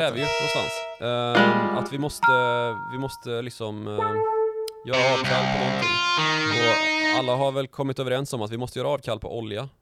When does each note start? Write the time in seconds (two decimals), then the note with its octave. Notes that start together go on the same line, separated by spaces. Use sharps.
0.18 A#4 E5
1.35 G3 G#3 F4
2.23 A#5 F6
3.98 A4
4.93 C3
5.24 C2
5.82 F4
6.18 D#3
6.52 D#4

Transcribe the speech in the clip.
Där är vi ju någonstans. Ehm, att vi måste, vi måste liksom eh, göra avkall på någonting. Mm. Och alla har väl kommit överens om att vi måste göra avkall på olja.